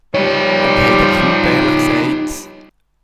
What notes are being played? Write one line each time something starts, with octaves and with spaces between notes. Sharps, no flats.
F3 G3 D#4 C#5